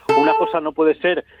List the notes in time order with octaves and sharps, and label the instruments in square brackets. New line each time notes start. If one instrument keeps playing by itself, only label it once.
[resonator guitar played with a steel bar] A4